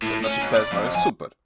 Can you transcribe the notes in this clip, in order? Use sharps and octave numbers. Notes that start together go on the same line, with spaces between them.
A2
C#4
B1
D5
F2
G#5